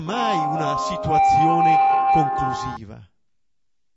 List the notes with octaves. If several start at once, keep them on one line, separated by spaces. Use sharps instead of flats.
C#3 F3 C4 G#4 C5
A#4 C#5
C#5 F5
C5 D#5
G4 A#4
F4
F4
G4
F4 G#4
F4 G#4
G4
F4 G#4